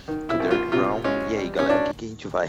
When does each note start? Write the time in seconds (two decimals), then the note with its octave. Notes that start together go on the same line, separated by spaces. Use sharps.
0.08 D#3
0.29 E4
0.40 C2
0.51 F4
0.72 C3 F4
1.04 G#3 C#4
1.37 G3
1.59 C#4
1.69 D4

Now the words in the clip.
com o Derrick Brown. E aí, galera, o que, que a gente vai?